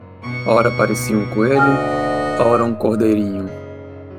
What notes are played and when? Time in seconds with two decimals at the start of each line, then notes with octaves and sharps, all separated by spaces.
0.23 B2 C#6
1.55 D2 F#4 D#5 G#5 F6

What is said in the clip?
Ora parecia um coelho, ora um cordeirinho.